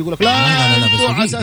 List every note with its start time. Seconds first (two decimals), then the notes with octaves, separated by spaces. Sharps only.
0.23 F#4
0.34 A#4
0.46 C4
0.58 A#4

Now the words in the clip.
يقول لك لا لا لا, لا بس دقيقة